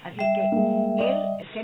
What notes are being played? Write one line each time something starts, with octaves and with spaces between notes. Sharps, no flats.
G3 E5
G#3 A#3
D5 D#5